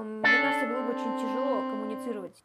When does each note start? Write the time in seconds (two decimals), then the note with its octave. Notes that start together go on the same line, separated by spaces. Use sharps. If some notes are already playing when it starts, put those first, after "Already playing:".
0.24 C#4 D4 A4
0.74 C4